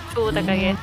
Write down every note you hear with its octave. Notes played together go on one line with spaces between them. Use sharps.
C#3
D#3
F3
G3